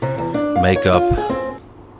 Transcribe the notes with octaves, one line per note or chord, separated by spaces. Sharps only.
C3
E2
D4
F5
C#5
F4
G#4
C4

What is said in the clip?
make up